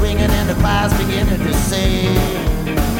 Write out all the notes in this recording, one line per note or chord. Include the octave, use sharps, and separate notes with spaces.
F1 D#2 A#2
E2
E1 A#1 E2 G#2
F2 B2 G3
A#2 F#3 G3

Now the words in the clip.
ringing and the choir's beginning to sing.